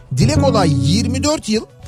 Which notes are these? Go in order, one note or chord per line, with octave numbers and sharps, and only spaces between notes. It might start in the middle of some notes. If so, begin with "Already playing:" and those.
G#2 C3
F#2 D3 C#4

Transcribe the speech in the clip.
Dile kolay 24 yıl